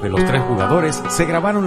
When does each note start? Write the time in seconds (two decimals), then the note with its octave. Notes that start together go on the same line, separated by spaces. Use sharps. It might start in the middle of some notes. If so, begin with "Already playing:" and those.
0.17 F#3
0.60 B3
1.05 B3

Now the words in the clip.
de los tres jugadores, se grabaron